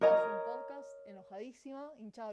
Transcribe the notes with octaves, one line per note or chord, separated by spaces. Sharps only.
A#4 C#5 D#5 A#5